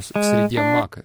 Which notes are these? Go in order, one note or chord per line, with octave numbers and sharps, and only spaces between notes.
G#3
D4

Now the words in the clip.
в среде Mac.